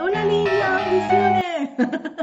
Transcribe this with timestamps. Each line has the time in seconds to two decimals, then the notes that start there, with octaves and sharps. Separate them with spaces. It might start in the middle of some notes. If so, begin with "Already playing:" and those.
Already playing: F#5 G#5
0.15 E2
0.45 A#2 E5
0.60 D#5
0.68 F#2
0.74 G#2 E5
1.03 G#5
1.09 G#2 F#5
1.20 F#5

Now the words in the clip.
Hola Livia, bendiciones.